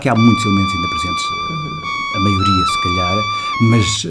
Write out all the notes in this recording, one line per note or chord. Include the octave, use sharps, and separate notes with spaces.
D6
C#6
D6
E6
D6
C#6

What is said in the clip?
que há muitos elementos ainda presentes, uh, a maioria se calhar, mas